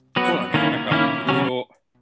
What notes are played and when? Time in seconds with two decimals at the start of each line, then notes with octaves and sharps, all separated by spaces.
0.16 F#3 B3 F#4 B4
0.54 D#3 A#3 C#4 E4
0.91 D#3 A#3 C#4 E4
1.29 C#3 F#3 C#4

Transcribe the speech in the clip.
そうだね。なんか、いろいろ、